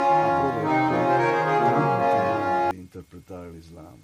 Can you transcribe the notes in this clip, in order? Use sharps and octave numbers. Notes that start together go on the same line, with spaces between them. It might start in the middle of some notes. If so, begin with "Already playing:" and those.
Already playing: C#4 F4
D#3
F2
D#3
C3 C4 D#4
F2
C#4 F4
C3
C5
D#3 A#4 C#5
D#3 G#4 C5
F4 G#4
C3 A#3 C#4
F#2 A#3 C#4
F#2
C#4 F4
C#3
F#2
F#2